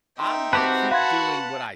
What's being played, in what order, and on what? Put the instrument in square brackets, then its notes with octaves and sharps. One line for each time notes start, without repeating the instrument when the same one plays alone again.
[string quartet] D#4 E5 G5 [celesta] C6
[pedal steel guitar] C4 G4 B4 [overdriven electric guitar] F#4 [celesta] A5 D6
[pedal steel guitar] B4 [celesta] F5 C6 G#6 [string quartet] F#5 A5